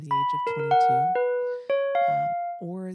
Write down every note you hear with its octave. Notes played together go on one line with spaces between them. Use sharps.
B5
A#4
A#4
F#5
B4
C#5
F5